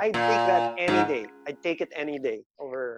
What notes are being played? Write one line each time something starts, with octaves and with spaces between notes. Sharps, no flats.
A#2
G#2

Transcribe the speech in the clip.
I take that any day. I take it any day over